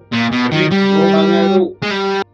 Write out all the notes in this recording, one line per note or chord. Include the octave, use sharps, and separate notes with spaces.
A#2
B2
D#3
G3
G#3
G3